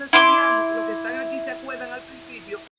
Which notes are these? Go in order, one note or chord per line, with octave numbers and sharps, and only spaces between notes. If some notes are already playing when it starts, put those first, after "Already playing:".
E4 C6 D6